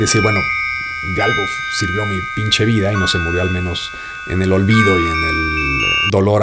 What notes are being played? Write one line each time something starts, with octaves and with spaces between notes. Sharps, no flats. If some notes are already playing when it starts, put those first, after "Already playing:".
Already playing: D#6 G6
D7
C#7
C7
C#7
D#6 G6 C7
C#6 F#6
D6 G6 C#7
C#7
D7
E7
F7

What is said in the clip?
decir, bueno, de algo sirvió mi pinche vida y no se murió al menos en el olvido y en el eh, dolor